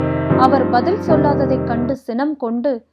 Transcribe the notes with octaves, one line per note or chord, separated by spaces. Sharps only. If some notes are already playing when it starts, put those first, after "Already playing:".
Already playing: F2 C3 D#3
G2 F3 C4 D#4
F2 C3 D#3 G3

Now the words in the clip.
அவர் பதில் சொல்லாததைக் கண்டு சினம் கொண்டு